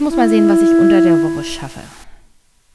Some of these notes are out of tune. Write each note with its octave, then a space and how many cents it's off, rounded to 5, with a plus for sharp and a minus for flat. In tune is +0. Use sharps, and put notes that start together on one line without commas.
E4 +15